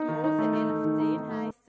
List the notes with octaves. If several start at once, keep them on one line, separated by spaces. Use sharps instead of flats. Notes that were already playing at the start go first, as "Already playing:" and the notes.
Already playing: D#4
D#3
D#4
A3
A3
A3
D#3
D#4
D#3
A3